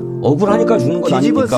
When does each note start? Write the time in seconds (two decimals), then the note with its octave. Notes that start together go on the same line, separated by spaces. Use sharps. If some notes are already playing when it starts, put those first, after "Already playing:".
Already playing: C3 F3 A3
0.46 F3 A#3 D4
1.36 A2